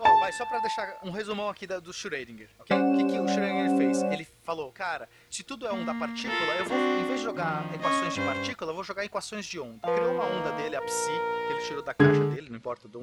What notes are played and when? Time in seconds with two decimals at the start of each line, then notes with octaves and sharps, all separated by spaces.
0.05 A5
2.71 G3 C#4 C5 D5 F#5 E7
5.70 A#3
6.25 F4 A4 A#4
6.69 C4 D4 F#4
7.35 D#3 F3
7.81 C#4 C#5 D#5
8.16 G2 C#4 C5
9.84 F3 B4 F5
10.19 D#3 A3 A#3
10.79 A#1 A#4
11.99 D3 G#3 G#4 G#6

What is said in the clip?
Ó, vai, só pra deixar um resumão aqui da- do Schrödinger, ok? O que, que o Schrödinger fez? Ele falou, cara, se tudo é onda partícula, eu vou, em vez de jogar equações de partícula, eu vou jogar equações de onda. Criou uma onda dele, a psi, que ele tirou da caixa dele, não importa, deu